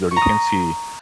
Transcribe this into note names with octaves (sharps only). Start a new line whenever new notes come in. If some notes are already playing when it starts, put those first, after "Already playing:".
C#6
A#5
D#6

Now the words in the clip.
de origen, sí,